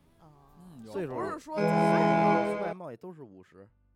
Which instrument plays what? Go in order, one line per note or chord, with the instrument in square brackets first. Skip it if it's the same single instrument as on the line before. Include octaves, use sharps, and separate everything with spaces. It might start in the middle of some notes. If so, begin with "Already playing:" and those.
[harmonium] E3 [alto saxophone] G#3